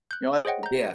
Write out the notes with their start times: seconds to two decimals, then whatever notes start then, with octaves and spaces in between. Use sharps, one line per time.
0.11 F#6 G6
0.45 G#4 C5 C#5 D#5 F#5 G5
0.63 A#5 G6